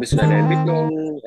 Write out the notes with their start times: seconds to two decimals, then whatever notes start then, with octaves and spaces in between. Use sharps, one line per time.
0.12 D3
0.18 C4
0.22 D#3 D4
0.35 A#3
0.46 C4
0.68 A#3